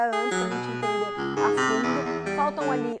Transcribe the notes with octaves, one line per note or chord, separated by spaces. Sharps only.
G#4
F#3
B2
G#4
C#2
G#2
C3
E2
E2
G3
D3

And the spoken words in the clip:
anos, para a gente entender a fundo. Faltam ali